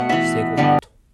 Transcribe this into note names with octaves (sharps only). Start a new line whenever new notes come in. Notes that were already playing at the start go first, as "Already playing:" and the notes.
Already playing: B2 A3 F#5
E3 B3 E5
D3 G3 B3